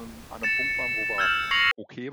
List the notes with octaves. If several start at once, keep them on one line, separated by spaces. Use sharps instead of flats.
A6 C#7 E7
E6 F6 G6 G#6 E7
C#6 A#6 C7 C#7 F7 F#7